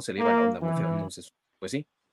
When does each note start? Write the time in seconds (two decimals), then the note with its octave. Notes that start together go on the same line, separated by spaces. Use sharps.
0.18 A#3
0.60 E3